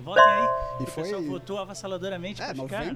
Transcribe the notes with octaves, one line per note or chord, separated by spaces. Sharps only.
C5 D5 E5 C6